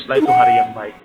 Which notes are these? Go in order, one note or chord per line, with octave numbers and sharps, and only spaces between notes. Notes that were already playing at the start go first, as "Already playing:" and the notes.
G#4
D#4
F#5